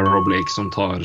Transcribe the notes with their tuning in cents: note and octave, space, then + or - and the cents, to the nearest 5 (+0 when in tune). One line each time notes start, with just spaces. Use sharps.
C#6 -15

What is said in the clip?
er Rob Lake som tar